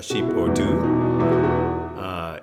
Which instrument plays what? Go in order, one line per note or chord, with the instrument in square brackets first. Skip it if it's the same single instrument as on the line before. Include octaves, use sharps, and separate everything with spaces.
[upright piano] B2 F#4
E4
B2 F#4
E4
E2 D#4
E2
B2 D#4
B2
E2 E4
F#4
F#4